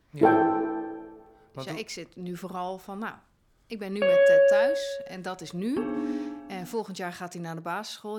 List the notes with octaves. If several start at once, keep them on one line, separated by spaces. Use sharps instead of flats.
E4 A4 G5
C#5
B3 D4 D#4 G#4